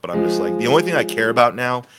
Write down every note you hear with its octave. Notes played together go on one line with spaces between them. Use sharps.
F3 G#3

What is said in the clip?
But I'm just like the only thing I care about now